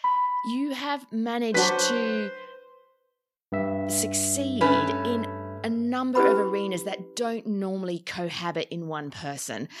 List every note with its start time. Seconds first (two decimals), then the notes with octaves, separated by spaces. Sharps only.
0.04 B5
1.54 F#3 D4 F#4 B4 C5 B6
3.52 G2 E5
4.61 A3 C#4 B4
6.15 C#4 E4 G4 B4 F#5 B5